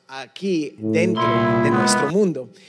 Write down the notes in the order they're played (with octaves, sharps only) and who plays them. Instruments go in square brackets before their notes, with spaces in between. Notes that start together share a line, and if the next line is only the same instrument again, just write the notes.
[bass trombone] A2
[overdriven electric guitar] C2 C6 [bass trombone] A#2 [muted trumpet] E4
[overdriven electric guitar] G#3 [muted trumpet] B3